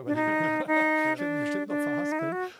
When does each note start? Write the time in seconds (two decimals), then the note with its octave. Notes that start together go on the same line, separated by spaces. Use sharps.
0.07 D4
0.16 D#4
0.67 D#4
1.18 D4
1.68 D4
2.12 D#4
2.19 E4
2.32 F#4